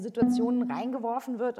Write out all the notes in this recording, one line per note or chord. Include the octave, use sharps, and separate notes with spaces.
B3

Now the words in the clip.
Situationen reingeworfen wird.